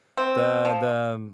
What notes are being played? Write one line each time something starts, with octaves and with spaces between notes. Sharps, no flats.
C4
F3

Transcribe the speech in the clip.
det, det,